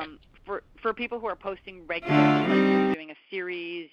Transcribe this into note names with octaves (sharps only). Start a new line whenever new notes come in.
D3 A3 F4
G3 C4 D#4